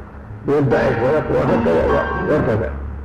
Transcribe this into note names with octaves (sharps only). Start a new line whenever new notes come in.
F#1 C#2 A#4 G5 F6
A#2 A#3 A5 A#5 G#6
G5 A#5 C6 C#6 G6 A6
D3 E3 F#3 G3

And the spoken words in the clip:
وينبعث ويقوى حتى يرتفع